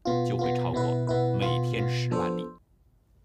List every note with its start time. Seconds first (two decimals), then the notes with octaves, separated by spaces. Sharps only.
0.05 B2 B3 F4
0.39 B2 B3 F4
0.73 B2 B3 E4 B4
1.07 B2 B3 E4 B4
1.42 B2 B3 F4
1.76 B2 B3 F4
2.11 F3 B3 D4 A4 C5